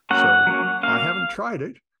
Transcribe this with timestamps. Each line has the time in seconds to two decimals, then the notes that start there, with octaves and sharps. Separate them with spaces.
0.10 F#3 A#3 C#4 F#5
0.47 F#3 A#3 C#4
0.83 F#3 A#3 C#4 F5